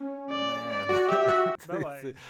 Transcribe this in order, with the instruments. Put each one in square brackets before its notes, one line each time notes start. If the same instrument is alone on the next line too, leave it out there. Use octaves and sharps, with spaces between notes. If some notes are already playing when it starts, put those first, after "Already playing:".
Already playing: [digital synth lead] C#4
[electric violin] D5
D5
[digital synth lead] F#4
[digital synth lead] G4 [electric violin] E5
[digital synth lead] F#4